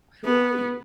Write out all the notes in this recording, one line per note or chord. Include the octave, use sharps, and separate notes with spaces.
B3